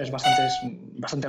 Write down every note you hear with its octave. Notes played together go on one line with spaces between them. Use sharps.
F#5